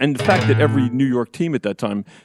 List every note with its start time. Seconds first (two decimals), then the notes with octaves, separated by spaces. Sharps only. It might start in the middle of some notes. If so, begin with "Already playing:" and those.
0.19 C#3
0.25 G2
0.30 G#2
0.36 B2
0.41 A2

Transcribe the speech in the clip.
And the fact that every New York team at that time,